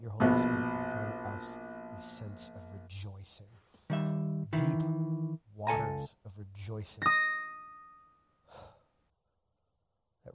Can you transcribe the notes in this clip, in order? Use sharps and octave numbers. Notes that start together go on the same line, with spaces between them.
A#1 B2
D#3 G3 E5
D#3 E3
C#2 A4 G#5 A#5
D#6 A#6